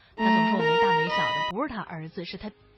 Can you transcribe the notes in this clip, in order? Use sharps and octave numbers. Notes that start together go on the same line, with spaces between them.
A3 A#5
A#4 A#5
D#5 B5